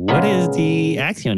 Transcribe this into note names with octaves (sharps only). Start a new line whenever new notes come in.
A#2 C#3 G#3 B3 A#4 C6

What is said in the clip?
What is the axion?